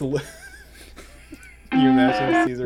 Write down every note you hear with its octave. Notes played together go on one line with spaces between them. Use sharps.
C4
C5 F#5
E4 F5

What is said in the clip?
a look You're imagining Caesar